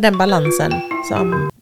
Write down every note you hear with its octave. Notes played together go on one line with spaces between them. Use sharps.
C#6
B4
F4
G5
E4
G4
D3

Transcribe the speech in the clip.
den balansen som,